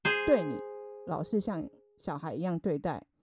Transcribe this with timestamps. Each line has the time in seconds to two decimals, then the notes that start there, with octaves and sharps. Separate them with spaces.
0.05 G#4 C5